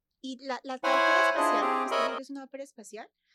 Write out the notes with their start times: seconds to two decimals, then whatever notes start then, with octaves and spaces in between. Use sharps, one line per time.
0.84 E4 C5 C#5 F#5 G#5
1.37 D4 E4 F4 G#4 D#5
1.61 C4 G4 G#4
1.91 A#4 C#5 D#5 E5 B5